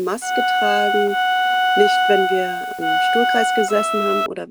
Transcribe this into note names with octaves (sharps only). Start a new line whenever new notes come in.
F#5
F#5
F#5
E5